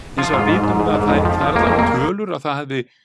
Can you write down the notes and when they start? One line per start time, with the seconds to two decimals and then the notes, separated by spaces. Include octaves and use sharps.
0.18 F3 F4
0.33 G#2 F4
0.49 G#2
0.64 G#2
0.80 G#2
0.95 G#2
1.10 F2
1.25 F3
1.41 F3
1.56 F2 A#3
1.67 A#3
1.72 F2
1.79 A#3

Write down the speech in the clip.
eins og við vitum það, það, er- það er allan tölur að það hefði,